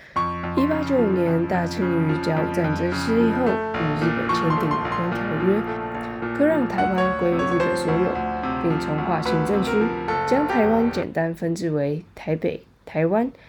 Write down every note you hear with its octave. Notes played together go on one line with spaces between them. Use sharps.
F2 C#6
F2
C6
C#3
F3
F2
F2
C#3
F3
F2
F2
C#3
F3
A3
A#1
A#2
F3 C#6
C6
A3
C6
A#1
C6
A#2
F3
A3
A#1
A#2
F3
D2 F#5
C#5
D2
C3
C#5
C#5
F3 C5
D2
D2
C3
F3
D2
D2 B4
C3
A#4
F3
F#1 A4
F#1
G4
E2